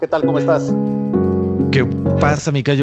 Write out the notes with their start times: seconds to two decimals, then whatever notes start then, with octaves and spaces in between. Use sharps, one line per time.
0.22 C#3 B4
0.68 G#3
1.13 F#2 F#4
1.59 C#3
2.05 F#1 C#5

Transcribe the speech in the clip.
¿Qué tal? ¿Cómo estás? ¿Qué pasa, mi calle?